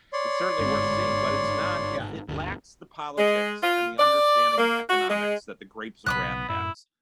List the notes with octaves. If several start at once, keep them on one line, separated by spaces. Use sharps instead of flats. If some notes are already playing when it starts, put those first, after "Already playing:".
C#5 D5 C6
G1 G#2
G1 D2
G#3
F4
D5
A#3
F#4
G#3
B1 C#3 B3 B5 D6 F#6
F#2 A2 E4